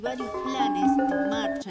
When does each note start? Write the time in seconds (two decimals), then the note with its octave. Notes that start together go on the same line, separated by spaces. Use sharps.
0.06 D#5
0.20 G#4
0.34 F#4
0.46 C#6
0.59 D4
0.82 C#4
0.99 C5
1.11 D5
1.25 D5
1.44 E5